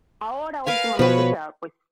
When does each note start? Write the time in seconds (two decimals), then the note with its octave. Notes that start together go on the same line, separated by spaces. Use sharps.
0.67 A#4 B4 F5 G#5
0.99 B2 F3 F#4 B4 C#5